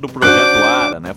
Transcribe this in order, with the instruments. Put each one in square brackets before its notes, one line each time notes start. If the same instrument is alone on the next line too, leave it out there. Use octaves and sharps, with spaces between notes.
[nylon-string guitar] C#4 D4 F#4 [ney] C5 [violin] D6 [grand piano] F#6